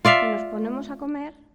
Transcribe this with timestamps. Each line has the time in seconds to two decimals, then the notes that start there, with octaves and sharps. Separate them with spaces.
0.05 F4 D5 E5 F5